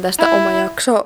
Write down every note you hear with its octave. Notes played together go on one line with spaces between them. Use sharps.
E4